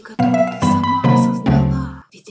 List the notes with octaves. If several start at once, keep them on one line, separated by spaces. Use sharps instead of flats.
B2 F#3 B3 F5
E5
F5
G2 E3 G3 B3 B5
B5
C3 D#3 F#3 A#3 B5
D2 C#3 F#3 A3 C4